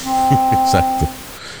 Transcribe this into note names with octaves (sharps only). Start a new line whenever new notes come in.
C4